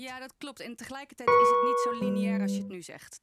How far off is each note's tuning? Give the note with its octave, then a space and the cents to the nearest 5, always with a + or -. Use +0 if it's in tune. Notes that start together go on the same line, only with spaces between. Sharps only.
B4 -35 C#6 +0
G3 +15 B4 +20